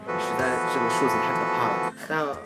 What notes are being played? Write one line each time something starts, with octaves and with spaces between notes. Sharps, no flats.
E3 F3 B3 F#4 A4 B4